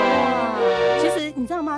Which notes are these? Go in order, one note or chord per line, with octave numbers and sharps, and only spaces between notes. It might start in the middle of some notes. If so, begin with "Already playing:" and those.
Already playing: B3 E4 G4 C5 E5
F#4 A#4 D5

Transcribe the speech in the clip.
哇，其实你知道吗？